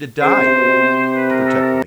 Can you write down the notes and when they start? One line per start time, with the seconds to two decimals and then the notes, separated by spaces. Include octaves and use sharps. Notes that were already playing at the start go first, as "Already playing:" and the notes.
0.21 C#3 C5
0.33 C3
0.45 C3
0.56 B2
0.67 C3
1.15 B4
1.30 A#4
1.46 A4
1.62 A#4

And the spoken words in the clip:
to die to protect my